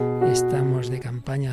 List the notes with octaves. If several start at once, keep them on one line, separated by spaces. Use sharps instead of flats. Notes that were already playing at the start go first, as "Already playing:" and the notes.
Already playing: B2 G#4
F#4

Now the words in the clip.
Estamos de campaña,